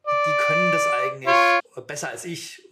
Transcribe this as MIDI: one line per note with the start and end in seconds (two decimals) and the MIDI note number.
0.07 1.11 74
1.27 1.57 65
1.27 1.57 73